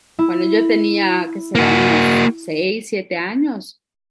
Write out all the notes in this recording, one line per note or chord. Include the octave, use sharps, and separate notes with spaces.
E4
A#3 F#4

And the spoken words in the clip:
Cuando yo tenía, ¿qué será? Unos seis, siete años